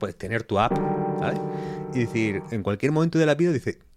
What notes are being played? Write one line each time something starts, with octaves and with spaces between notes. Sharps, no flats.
D3 D#3 F#3 G3